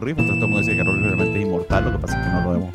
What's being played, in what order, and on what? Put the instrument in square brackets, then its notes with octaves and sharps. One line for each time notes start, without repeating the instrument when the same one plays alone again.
[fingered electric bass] A#2 E3 [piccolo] E7
[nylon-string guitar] E4 A4
[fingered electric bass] G#1 D2 [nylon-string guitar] E3 E4 F4 [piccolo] F#6
[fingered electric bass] A1 [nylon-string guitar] C3 G5 [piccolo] G6